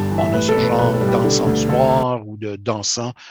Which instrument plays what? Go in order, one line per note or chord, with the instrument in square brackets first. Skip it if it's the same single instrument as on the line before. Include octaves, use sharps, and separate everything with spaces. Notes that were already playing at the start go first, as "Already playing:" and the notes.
Already playing: [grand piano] G1 G2 G3 A5
E3
E5
A2 B4
A4
B1
B4
B1 B4
A4
G3
G4
D3
D2
D2 A4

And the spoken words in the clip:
on, a ce genre d'encensoir ou d'encens,